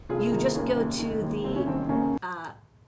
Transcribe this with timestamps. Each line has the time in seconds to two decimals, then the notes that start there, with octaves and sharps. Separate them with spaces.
0.09 F1 F4 G#4
0.32 D#3 A#3
0.54 D#2 A#3 C#4
0.77 D#2
0.99 D#3
1.22 D#2
1.44 F1 C4
1.56 C#4
1.67 D#3 C4
1.89 C#3 A#3 C#4